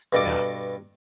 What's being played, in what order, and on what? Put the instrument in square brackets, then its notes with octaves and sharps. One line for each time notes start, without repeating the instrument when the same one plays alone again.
[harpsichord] G2 B2 A4 D6